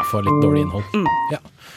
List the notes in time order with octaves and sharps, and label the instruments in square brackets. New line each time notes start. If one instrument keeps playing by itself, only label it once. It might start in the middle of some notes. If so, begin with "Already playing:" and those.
Already playing: [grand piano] D6
[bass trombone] D3 [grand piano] C6
[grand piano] A#5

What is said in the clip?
opp for litt dårlig innhold. Mm. Ja.